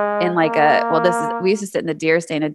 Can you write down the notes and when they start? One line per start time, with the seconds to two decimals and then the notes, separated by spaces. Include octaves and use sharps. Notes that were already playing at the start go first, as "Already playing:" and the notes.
Already playing: G#3
0.42 A#3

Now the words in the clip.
in like a well, this is we used to sit in the deer stand at